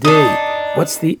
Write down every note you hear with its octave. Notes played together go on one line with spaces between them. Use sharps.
D4 D#4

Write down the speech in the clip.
day. What's the